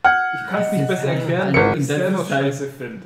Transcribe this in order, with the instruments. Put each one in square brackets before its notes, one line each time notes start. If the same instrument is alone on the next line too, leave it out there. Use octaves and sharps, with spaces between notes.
[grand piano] F#5 [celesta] F6 G#6
[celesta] D#5
[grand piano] G#1 C#7 [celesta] A#4